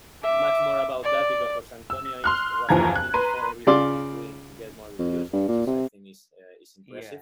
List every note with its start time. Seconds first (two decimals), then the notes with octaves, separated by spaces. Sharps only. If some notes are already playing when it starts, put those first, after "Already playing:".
0.23 E5 D6
1.04 D5
1.90 E6
2.24 C6 F6 F#6
2.69 F#1 D#2 E3 F3 A#5 G#6
2.96 F#6
3.14 B4 A#5 C6 D#7
3.67 C#3 F4 D5 C6 D6
4.99 F2
5.33 G2
5.49 A#2
5.67 C3